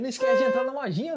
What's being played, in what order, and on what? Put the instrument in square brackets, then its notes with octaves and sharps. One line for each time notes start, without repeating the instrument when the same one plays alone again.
[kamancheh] C5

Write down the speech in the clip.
não esquece de entrar na lojinha